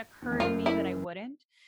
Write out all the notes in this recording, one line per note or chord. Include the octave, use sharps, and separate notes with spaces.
E2
F2
F#1 F#2 F4
E4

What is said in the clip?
occur to me that i wouldn't